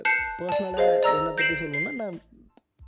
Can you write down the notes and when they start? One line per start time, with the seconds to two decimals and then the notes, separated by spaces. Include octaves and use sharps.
0.05 A5 F#6 G6 C7 C#7 E7
0.49 D5 A5
0.77 G#4 C5 D#5 F5
1.03 D5 A#5 E6 A#6
1.38 G6 A#6 C7 D7 E7 F#7
1.74 C7